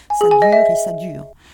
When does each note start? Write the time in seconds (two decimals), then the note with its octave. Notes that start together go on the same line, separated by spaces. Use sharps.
0.10 G#5
0.21 G#4
0.31 G#5
0.42 D#5
0.52 E5